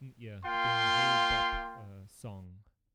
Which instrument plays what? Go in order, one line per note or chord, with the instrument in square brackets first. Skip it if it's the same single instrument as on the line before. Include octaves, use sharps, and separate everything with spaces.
[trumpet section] A#3 F4 F5 G5 C6